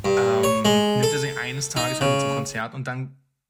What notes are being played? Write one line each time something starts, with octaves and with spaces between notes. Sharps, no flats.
G2
C#5
G#3
A4
D#4
C#3